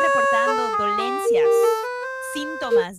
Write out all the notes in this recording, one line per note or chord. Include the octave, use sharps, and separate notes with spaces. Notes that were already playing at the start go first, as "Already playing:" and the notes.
Already playing: C#5
A4
G#4
G4
A#4
G4
A4
B4
C5
A#4